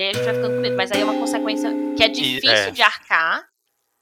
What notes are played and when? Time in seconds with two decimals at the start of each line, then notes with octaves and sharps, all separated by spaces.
0.14 B2 B4
0.93 C4 D4 G4 G#4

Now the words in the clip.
aí a gente vai ficando com medo. Mas aí é uma consequência que é difícil é. de arcar,